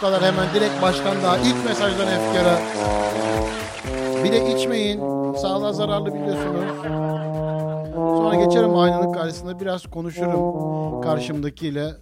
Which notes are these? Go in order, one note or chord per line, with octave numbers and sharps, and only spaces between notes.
D#3
C#3
C#3
B2
A#2
A2
G#2
A2
C3
C#3
C#3
D#3
D3
D#3
D#3
E3
F3
F3
D#3
B2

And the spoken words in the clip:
kadar hemen direkt baştan daha ilk mesajdan efkara. Bir de içmeyin. Sağlığa zararlı biliyorsunuz. Sonra geçerim aynanın karşısında biraz konuşurum karşımdakiyle.